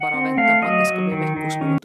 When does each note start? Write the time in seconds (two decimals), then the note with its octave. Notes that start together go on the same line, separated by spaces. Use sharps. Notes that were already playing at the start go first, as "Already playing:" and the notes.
Already playing: F#5
0.14 C4
0.38 A3 F5
0.62 F#3 D#5
0.87 F#3
1.12 D#3
1.36 D#3
1.61 C#4